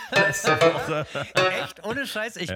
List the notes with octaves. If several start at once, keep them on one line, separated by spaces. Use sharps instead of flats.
G3
D#3
E3
F#3